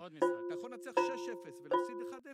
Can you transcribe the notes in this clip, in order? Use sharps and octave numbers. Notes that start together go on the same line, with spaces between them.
F4 C5
F4 C5 A#5
F4 C5